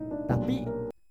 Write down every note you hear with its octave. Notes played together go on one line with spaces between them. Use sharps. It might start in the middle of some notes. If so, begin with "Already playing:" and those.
Already playing: B1 A2 D#4 E4
D4
B1 A#2 G3 B3 D4
A#4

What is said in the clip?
tapi